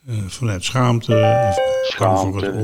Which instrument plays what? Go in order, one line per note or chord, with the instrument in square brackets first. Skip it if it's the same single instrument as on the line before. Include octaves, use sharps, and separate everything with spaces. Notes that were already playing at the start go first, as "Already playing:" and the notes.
[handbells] D5
G5
C5